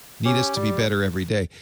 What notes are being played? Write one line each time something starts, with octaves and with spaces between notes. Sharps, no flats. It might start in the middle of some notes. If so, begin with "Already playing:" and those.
C#4 G4
G3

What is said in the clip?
need us to be better every day.